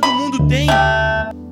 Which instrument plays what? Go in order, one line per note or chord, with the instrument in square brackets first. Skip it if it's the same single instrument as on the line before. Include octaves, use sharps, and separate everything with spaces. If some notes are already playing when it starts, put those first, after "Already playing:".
[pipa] B5
[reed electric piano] D2
[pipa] A3 G4